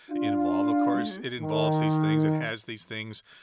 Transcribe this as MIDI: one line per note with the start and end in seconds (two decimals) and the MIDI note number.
0.11 1.11 62
0.11 1.11 65
1.41 2.45 51